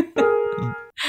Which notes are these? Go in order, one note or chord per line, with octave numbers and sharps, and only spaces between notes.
G#4 A#4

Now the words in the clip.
hm.